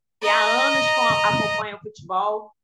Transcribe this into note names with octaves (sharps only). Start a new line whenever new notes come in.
D#5 A#5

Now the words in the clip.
que há anos acompanha o futebol.